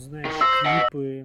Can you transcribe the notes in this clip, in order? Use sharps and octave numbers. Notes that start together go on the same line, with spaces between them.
D#3
C5 E6 A#6
D#5 F#5